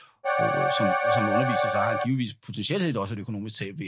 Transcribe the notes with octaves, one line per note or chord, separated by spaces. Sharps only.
C#5 D5 F#5 G5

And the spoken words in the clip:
og som, som underviser, så har han givetvis potentielt set også et økonomisk tab ved